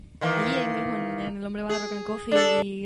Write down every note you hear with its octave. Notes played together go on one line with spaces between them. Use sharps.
D#3 E3 A#3
G#4
D4 A4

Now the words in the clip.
allí mismo en, el Hombre Bala Rock and Coffee y